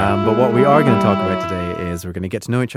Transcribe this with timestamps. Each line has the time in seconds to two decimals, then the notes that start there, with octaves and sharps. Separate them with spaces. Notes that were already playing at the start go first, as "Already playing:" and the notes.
Already playing: E4
0.08 F4
0.24 G#3
0.40 G#3
0.55 G3 E4
0.71 A#3
0.87 G3
1.03 G3
1.19 F#3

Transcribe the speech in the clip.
Um, but what we are going to talk about today is we're going to get to know each